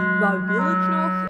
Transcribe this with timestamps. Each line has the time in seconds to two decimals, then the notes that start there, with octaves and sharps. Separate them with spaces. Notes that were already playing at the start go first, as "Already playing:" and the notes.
Already playing: F#3 G#3
0.48 G#3
0.58 F#3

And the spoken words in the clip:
Wat wil ik nog?